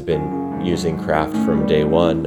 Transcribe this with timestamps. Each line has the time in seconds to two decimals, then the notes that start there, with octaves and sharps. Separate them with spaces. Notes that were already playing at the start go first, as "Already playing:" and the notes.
Already playing: F3
0.11 F#2
0.31 C#3
0.52 G#2
0.72 F#3
0.92 G#2
1.13 D#3
1.34 A2 C#4
1.54 G3
1.61 B3
1.75 A2
1.89 C4
1.95 E3